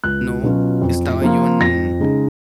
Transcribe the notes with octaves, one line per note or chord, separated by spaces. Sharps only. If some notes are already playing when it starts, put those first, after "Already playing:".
C#2 F#6
B2 F#3 C#4 F4
F2
F3 A#3 F4
F2 A#6
C#3 G#3 D#4